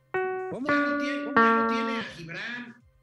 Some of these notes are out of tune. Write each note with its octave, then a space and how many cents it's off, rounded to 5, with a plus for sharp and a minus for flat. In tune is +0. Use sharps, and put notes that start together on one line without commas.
F#4 +15
D4 -30
A#3 -45